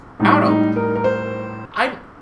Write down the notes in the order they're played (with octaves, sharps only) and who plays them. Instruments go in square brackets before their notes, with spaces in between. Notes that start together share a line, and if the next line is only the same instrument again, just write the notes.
[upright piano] A2 G3 D#4
D#4
A#4
A#4
C5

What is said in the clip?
I don't know. I'm